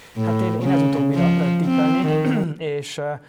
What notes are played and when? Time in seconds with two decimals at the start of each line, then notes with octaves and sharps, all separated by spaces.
0.17 A2
0.63 C#3
1.15 F3
1.66 C4
2.06 D#3